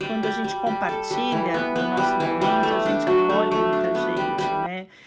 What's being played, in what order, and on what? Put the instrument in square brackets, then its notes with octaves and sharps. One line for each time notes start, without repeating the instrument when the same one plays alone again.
[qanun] G3
G3
G3
G3
A4
G3
E3
B3
B3
G3
E3
G3
A3
D4
F#3
A3
A3
D4
B3
G3
G3